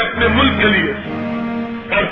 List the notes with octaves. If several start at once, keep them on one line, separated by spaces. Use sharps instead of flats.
E2 C#3 E3 G#3
G#2 D#3 G3 A#3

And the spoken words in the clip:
اپنے ملک کے لیے اور